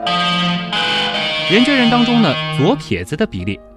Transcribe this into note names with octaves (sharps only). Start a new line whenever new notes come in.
F3
G#3 B4
D#3 D#5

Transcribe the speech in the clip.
联觉人当中呢，左撇子的比例